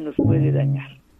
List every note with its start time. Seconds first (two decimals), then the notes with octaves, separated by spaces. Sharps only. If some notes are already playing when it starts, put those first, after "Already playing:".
0.18 C#4
0.24 A2
0.30 C#3